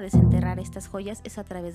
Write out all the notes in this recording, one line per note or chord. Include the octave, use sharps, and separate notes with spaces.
D#2 A#2 D#3 E3 G3 A#3